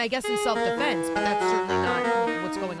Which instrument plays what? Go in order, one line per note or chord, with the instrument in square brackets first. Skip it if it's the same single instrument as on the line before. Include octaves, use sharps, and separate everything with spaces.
[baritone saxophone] G#4
A#3
E3
G#3
F#3
F#2
B3
A#3
D#4
G3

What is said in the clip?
I guess in self-defense, but that's certainly not what's going